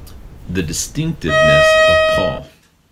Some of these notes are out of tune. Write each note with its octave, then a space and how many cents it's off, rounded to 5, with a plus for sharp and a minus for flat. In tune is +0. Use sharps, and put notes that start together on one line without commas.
D#5 +25